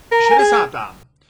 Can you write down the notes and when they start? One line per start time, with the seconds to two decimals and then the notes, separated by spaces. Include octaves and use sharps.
0.12 A#4 A#5
0.25 A#5
0.30 G#5
0.39 G#4